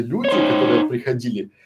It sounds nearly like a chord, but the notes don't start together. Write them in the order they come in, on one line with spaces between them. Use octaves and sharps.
C#5 C5 D#4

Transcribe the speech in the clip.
люди, которые приходили